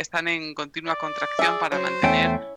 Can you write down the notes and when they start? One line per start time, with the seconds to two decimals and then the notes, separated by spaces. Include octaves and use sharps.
0.86 D5
1.39 G#4 E5
1.72 F#3 F#4 C5
2.03 E2 A3 C#4 E4 G5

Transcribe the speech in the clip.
están en continua contracción para mantener